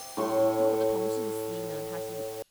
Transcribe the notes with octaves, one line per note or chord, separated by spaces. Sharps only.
A2 C#5 C6